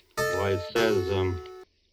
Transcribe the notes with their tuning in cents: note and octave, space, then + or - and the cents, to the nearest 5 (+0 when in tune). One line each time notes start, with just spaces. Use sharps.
A4 +0 D#5 -20
F#4 +0 A4 -25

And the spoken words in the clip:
why, it says, um,